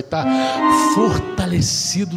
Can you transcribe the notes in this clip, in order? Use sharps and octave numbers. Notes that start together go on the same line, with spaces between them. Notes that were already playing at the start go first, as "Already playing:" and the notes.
C4 E5 G5
D4 D#4 G4 A#5 C6
F#4 G4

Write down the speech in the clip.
estar fortalecido